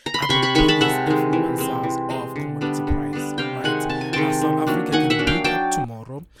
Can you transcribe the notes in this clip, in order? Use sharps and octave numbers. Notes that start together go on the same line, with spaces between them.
A#5
B5
C6
C3 B5 C#6
B5 C#6
D#3 G#3 B5 C#6
A5 B5
C3 E5 F#5
D#3 G#3
E3
G#3 C4
E3
G#3 C4
D3
G3 B3 D4
D3
G3 B3 D4
C3 F5 G5
D#3 G#3 C4 F#5 G#5
C3 A5
G#5
D#3 G#3 C4 G5 A5
D#3
F#3 A#3 D4
D#3 F#5 G#5
E5 F#5
F#3 A#3 D4
F5 G5
F#3 G5 A5